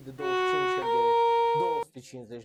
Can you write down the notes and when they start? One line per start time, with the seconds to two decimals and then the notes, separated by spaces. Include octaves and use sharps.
0.20 F#4
0.84 A#4